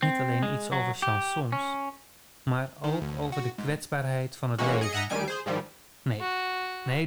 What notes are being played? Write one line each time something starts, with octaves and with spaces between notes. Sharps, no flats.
C4
G#3
F#3
G4
C#4
D#3
D2
F#4
G#2
E3 G#3 A#3 C#4 F#4
G#4 D#5 C#7
D#5 E5 F#5 G#5 A#5
D2 D#3 G3 G#5 D7
G#4 C5
G#2 D#3 F3 G3
F#4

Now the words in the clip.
niet alleen iets over chansons, maar ook over de kwetsbaarheid van het leven. Nee, nee,